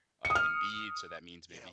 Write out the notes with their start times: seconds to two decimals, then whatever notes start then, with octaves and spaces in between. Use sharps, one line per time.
0.25 C#7
0.30 D#6
0.35 F6